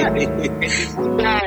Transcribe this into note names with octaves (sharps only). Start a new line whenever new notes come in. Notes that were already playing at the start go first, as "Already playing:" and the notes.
Already playing: G#2 D#3 F#3 A3 E4
G#2 F#3 B3 F#4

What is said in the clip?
el, difunto,